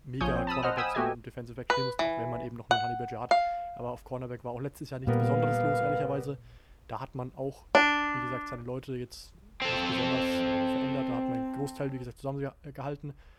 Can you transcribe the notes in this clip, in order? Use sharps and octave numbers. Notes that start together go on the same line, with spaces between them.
A#1 F3 C#5 G#5 D#6 G6
C4
A5 B5 D#6 E6
C5 D#5 F#5 F6
G5 G#5 B5 D#6 E6
A3 B3 F#4 G4 D#5 G#5
B4
E3
F#5
F5
A#2 G3 B3 A#4 B4 F5
D4
C4 A4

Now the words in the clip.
mega Cornerbacks und Defensive Backs stehen mussten, auch wenn man eben noch einen Honey Badger hat. Aber auf Cornerback war auch letztes Jahr nichts Besonderes los, ehrlicherweise. Da hat man auch, wie gesagt, seine Leute jetzt nicht besonders verändert. Da hat man einen Großteil, wie gesagt, zusammengehalten.